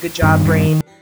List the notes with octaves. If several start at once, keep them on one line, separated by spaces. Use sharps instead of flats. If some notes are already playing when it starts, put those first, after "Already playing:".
G2 D#3
G2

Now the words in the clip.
Good Job Brain